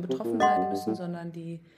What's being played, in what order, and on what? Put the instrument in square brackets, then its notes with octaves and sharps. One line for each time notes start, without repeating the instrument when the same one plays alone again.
[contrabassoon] C3
A#2
A2
[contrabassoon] G2 [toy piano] A4 D#5 F#5 C6
[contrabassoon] F#2
G2
A2